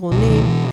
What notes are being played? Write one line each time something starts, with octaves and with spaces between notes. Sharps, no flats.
C#2 B2
D#3
B2 E3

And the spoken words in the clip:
אונים,